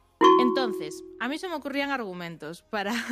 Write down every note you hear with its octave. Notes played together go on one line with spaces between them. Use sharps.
E4 F#4 C#6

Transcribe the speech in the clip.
Entonces, a mí se me ocurrían argumentos para,